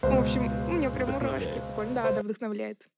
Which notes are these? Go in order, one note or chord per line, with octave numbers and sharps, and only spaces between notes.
C#2 B2 G#3 C5
C5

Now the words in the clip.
В общем, у меня прям мурашки по коже. Да, да, вдохновляет.